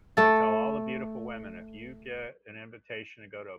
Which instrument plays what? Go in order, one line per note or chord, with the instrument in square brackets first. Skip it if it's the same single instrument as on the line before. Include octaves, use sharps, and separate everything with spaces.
[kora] A3 A4